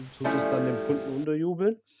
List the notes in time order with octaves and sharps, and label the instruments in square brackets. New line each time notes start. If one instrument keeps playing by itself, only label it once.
[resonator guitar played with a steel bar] F3 G3 A3 C#4 E4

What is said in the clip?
tut es dann dem Kunden unterjubeln